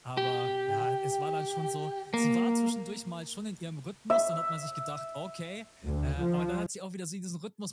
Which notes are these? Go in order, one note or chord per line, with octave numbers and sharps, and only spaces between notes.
G4
A#3
E5
D2
F3